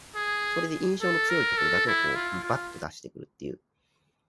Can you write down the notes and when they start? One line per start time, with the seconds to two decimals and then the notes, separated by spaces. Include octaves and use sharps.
0.16 G#4
1.02 A4
1.29 A#4
1.58 A4
1.87 E4
2.15 F4
2.44 F4